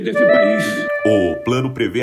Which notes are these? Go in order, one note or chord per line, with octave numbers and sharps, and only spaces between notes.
D5
E5
D5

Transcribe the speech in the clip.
desse país. O plano prevê